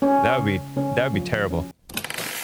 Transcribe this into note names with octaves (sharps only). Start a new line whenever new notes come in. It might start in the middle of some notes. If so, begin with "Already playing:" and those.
C#4
C#3
C#3 C#4
F3
C#4